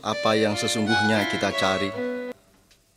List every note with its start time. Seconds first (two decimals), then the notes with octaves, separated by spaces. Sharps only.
0.12 D5
0.52 F4 D5
0.87 F#5 G#5
1.16 E4 F4
1.51 C#5 E5
1.94 B3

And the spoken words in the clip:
apa yang sesungguhnya kita cari?